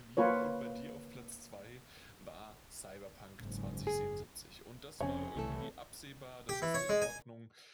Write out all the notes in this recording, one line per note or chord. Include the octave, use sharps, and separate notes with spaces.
A#3 F4 B4 C#5
F#1 G#2
G#4
F1 F2 C#3 C4 C#4 C#5 G#5
C2 E3 A3 A4
G4
E3
C#5
G#3
G#5